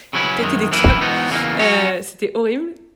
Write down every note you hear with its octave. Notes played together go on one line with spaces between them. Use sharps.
C#3 F#3 C#4 E4 B4
F#2 D#3 G#3
F#2 E3 A#3 E4 B4
G#2 E3 B3 D#4 F#4
E2 C#3 E3 A#3
F#3 C#4 F#4 C#5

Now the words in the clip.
Il pétait des câbles. Euh, c'était horrible.